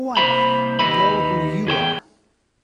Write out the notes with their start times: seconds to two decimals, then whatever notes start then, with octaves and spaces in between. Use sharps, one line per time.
0.17 C2 A#3 C5 E5 A#5 B5
0.79 D#2 D#4 G4 B4 E5 B5
1.67 E2 G#4 C5 G5